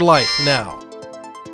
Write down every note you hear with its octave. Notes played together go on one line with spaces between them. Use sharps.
A#4 D5 C6